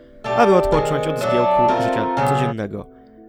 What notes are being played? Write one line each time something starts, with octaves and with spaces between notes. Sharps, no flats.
A3 D4 G4
D#3 G#3 C4
F#3 A3 D4
A3 C4 F4 A#4
C#3 F#3 B3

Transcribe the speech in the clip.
aby odpocząć od zgiełku życia codziennego.